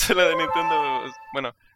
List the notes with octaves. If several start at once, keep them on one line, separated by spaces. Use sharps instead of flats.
C#5
C5
C6
E6
A5